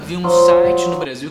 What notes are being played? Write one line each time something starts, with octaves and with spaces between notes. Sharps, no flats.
F3 F#3 F4 C6